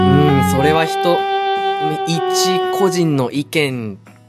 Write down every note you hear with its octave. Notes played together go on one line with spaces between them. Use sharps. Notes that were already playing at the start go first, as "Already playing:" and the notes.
Already playing: F#4
G#4
G4
G4
F#4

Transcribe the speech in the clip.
ううんん、それは人、一個人の意見